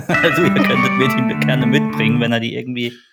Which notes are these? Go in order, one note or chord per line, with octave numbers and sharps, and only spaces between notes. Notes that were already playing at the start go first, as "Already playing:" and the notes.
D4 E5
D#5
E5
G3
D#5
D5
G3 C#5
D5
A3 E5
D3
A3
D3